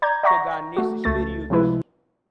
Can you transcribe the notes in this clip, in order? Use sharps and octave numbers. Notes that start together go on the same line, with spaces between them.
D5 A#5 G6 G#6
D5 E5 F#5 A#5 C#6 A#6
A3 F#4
C#2 A3 A6
C3 F3 G#3 E4 B4